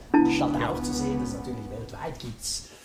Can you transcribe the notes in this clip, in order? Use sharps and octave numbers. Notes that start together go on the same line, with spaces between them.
C#2 C#3 B3 D4 E4 A5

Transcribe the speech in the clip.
Statt ja. auch zu sehen, dass natürlich weltweit gibt